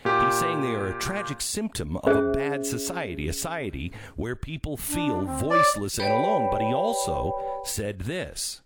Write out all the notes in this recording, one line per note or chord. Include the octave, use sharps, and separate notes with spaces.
A#2 G4
C#4 G#4 C5 E5
D4
C4
C#5 D5
G4 B4 C#5 D5 G5 B5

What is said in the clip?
He's saying they are a tragic symptom of a bad society, a society where people feel voiceless and alone. But he also said this.